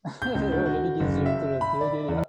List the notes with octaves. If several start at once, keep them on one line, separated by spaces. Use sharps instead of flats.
G6
C#2
D2
F#4
F#1
E5
B5
D5
E2